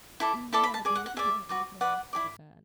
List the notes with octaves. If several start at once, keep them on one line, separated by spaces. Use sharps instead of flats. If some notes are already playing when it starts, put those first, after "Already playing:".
E4 A4 D5
E4 A4 D5 A5
B5
A5
G#4 D5
F#5
F#5
G#4 D5 E5
F#4 B4 D5
F#4 B4 D5 F#5
E4 G#4 D5